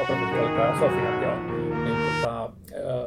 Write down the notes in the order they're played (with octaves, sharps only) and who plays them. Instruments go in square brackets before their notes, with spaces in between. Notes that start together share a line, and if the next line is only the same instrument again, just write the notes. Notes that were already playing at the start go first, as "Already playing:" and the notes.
Already playing: [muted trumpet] F#4
[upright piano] F#2
[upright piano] D#3 [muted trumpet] G#4
[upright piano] F#1
[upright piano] F#3 [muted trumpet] F#4
[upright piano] B1
F3
D#2
[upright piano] A#3 [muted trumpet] A#4
[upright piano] D#2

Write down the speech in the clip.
Oprah Winfrey oli tämä Sofia, joo. Niin tota,